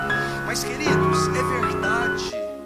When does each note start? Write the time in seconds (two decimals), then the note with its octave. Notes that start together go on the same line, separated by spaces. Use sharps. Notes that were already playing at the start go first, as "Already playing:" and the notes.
Already playing: C#2 C#3 E6 F#6
0.10 G#6
0.86 F#2 D#3 F#6
1.02 C#6
1.13 D#6
1.38 C#6
1.63 E6
1.83 F#6
2.02 F#6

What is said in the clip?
Mas, queridos, é verdade